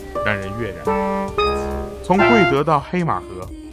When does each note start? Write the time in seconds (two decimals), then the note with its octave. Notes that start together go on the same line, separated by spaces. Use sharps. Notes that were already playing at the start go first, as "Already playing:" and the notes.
0.15 D5
0.87 G3 A4
1.38 C#2 G#4 D#6
2.19 A#2 F4 E5 F5 G5 A5